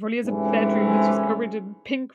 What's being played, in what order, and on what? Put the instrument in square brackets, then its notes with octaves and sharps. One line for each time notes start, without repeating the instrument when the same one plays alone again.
[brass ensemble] G#2 C3 E3 A3 C4 C#4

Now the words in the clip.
probably has a bedroom that's just covered in pink